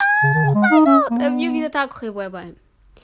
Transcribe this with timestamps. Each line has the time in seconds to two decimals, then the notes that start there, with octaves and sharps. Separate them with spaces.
0.23 C#3
0.33 D#3
0.44 C#3
0.54 G#3
0.71 D#4
0.86 C#4
1.10 A#3
1.18 B3